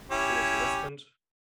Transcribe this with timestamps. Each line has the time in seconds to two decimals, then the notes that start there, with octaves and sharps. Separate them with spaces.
0.11 C#4 E4 G4